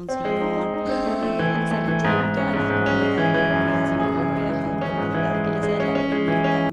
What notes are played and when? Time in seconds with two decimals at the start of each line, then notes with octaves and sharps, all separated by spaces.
0.09 C4
0.25 G#3
0.41 D#4
0.57 D#4
0.74 D#4
0.89 C4
1.06 A3
1.22 A3
1.39 E3
1.55 A3
1.71 A3
1.88 E3
2.05 G#2
2.21 G#2
2.37 C#4
2.54 G#2
2.70 G#2
2.86 C#4
3.01 G#3
3.18 E3
3.34 E3
3.50 F#2
3.67 F#2
3.84 F#2
3.99 G#4
4.16 E3
4.33 G#3
4.49 E3
4.66 E3
4.81 C#4
4.98 G#2
5.14 E3
5.31 G#3
5.46 G#3
5.63 G#3
5.80 C#4
5.95 C#4
6.12 G#3
6.28 E3
6.44 C#4